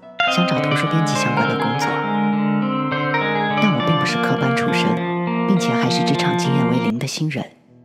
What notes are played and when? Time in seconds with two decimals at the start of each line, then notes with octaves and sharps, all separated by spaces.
0.20 F5
0.27 C4 D#5
0.57 D3
0.71 D5
0.87 G#3
1.15 D3 C5
1.37 A#4
1.45 C4
1.60 G#4
1.74 D3
1.82 A#4
2.04 G#3
2.33 D3
2.62 C4
2.92 D3 C5
3.14 A#4
3.21 G#3
3.35 G#4
3.50 D3
3.58 D5
3.79 F3 D5
4.09 A#3
4.38 A#3
4.68 F3
4.97 F3
5.27 A#3
5.57 A#3
5.86 F3
6.15 F3
6.44 A#3
6.74 A#3